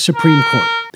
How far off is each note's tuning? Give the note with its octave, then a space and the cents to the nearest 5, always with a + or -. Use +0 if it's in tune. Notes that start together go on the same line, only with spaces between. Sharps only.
A#4 -20